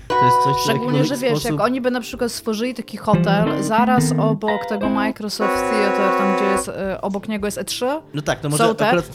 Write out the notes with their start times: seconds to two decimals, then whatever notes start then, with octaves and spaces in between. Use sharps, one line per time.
0.10 F#4 B4
3.13 E3 F3 G3 F4 C5
3.45 D3 C4 D#4 A#4 D5 C6
3.78 A3
3.98 D#3 B3 C4 A4 A#4
4.48 B4 F5 A#5
4.81 C4 E4 C5
5.40 C4 F#4 B4 C#5